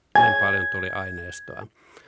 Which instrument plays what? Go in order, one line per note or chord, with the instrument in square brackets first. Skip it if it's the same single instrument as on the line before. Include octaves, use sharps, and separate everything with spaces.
[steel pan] G#5 [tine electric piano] G#6